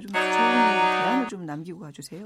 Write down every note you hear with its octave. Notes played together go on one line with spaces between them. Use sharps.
F#3 D#4 D5